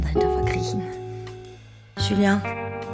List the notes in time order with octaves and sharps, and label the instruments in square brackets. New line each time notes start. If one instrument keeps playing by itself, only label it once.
[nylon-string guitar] F#4 G#4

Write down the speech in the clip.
dahinter verkriechen. Julien,